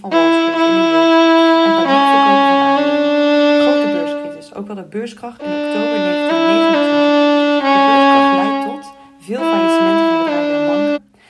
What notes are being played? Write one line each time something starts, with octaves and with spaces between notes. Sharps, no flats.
E4
E4
C#4
D4
D4
E4
D4
C#4
E4
D4